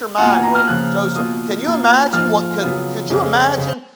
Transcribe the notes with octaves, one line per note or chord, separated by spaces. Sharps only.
B2 A#3 F4 F#5
G#5
A#5
F6
C#3 F3 A#3 F#6
B2 A#3 F4 D#6
B2 A#3 F4
G#2 F3 A#3 F4 F6
C#3 F#3 B3 F4
F2 C#3 G#3
C#3